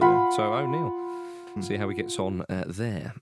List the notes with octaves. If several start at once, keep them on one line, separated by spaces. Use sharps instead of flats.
F4 F#5 B5